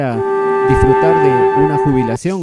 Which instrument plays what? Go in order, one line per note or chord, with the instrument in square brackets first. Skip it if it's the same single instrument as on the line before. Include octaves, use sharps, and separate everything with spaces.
[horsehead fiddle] G4 A5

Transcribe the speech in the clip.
a disfrutar de una jubilación